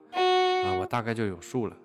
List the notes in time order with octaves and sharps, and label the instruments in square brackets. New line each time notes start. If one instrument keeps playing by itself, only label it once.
[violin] F#4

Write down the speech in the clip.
啊，我大概就有数了。